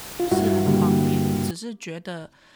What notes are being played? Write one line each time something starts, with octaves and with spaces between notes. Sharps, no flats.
F4
G2 E4 F#4
D3 G3 A#3
G2
D3